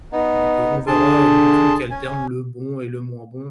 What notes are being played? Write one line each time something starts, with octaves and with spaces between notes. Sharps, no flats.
B3 D#4
D3 G#4 A5 C6
C#4 G#5